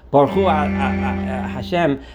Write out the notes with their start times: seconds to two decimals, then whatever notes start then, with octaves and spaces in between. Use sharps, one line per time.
0.24 F2 G3